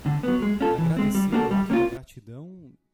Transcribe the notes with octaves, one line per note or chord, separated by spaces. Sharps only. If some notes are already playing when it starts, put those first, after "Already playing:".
D3
F#3 B3
G#3
C#4 F4 A4
E3
G#3 C4
G3
A#3 D4 F#4 A4
G3
A#3 C#4 F4